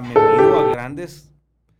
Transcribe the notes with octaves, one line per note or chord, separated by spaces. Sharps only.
A4
G4